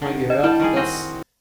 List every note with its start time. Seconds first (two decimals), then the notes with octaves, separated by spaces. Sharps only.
0.02 D3 D#3
0.30 D#5
0.44 G3 E4 G5 A5
0.60 D#3 G3 G#4
0.76 C4 F#4 D#5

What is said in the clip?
mal gehört, dass